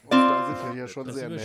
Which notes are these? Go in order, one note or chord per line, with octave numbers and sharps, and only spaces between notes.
C4 F4 D5